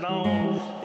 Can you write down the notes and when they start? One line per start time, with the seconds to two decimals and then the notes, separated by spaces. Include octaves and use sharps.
0.09 E3 G3
0.24 G2 G#3
0.41 E3 G3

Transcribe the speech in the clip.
known,